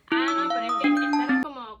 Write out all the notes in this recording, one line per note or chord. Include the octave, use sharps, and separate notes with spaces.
E4
E6
F5
D#6
D4
G6
A5
C4